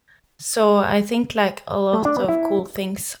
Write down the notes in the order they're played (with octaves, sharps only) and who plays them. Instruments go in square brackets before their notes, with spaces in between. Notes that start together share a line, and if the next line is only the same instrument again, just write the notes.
[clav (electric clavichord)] A3
D4
B3
E4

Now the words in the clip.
So I think like a lot of cool things